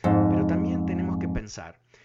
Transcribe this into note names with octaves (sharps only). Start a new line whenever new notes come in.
F2 G#2